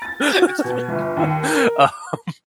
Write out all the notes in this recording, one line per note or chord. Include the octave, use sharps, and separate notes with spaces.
A6
F#4
B2
G1
D#2
A#4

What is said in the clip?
It's um,